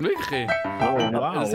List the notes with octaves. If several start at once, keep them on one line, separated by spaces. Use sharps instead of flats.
B5
G5
E5 G6 B6 C#7
G2
E5 G5
F1 B1 E3 G5 F#7